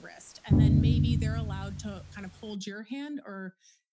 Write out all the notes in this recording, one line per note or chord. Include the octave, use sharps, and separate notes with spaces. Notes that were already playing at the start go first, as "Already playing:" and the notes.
F#1 D2 B2 D4